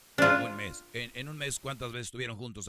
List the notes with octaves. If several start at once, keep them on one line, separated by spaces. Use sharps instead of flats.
D4 F4